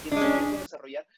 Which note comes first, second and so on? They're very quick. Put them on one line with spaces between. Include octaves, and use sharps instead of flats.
D4 G#3 C#4